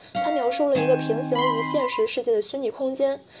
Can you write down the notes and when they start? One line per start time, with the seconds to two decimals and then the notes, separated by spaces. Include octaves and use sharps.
0.15 C#4 F5
0.75 D#3 C4 G#5
1.35 B5 C6